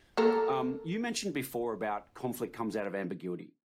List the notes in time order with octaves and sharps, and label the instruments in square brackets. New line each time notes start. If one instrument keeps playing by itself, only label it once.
[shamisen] A#3 A4 A#4